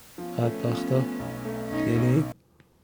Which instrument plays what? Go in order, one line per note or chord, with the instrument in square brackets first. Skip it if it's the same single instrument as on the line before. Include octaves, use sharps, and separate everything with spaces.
[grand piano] F3 [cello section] B3 C#4
[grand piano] A3
F3
A3
B1
A3
[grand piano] B1 [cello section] C#4 D#4
[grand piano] B1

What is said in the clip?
بدبختا. یعنی